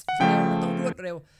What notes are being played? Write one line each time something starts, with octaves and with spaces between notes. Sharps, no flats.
F#5
C#3 F3 A3 G5